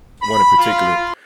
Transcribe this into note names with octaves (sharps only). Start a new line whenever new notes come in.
B5
F4